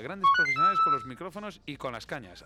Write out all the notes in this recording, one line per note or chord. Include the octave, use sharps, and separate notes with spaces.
C#6
F#6
C7
E6